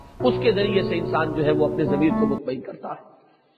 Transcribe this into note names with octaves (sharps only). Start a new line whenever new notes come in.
B1
B2 A3
B1
B2 A3
G1 G3
A3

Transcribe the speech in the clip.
اس کے ذریعے سے انسان جو ہے وہ اپنے ضمیر کو مطمئن کرتا ہے۔